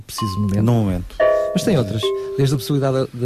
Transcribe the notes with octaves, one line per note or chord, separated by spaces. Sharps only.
C6
F4 G#4 B4 C5 D#5 E5
G4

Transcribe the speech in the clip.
preciso momento. No momento. Mas tem outras, desde a possibilidade